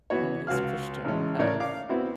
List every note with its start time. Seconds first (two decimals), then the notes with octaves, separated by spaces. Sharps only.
0.10 E3 B3 F#4 C#5
0.47 C#2 F#4 F5 F6
1.04 A1 C#3 G#3 C#4
1.39 A2 C#3 A#4 C#5 D5
1.60 F5 D6
1.89 B3 C4 E4 F#4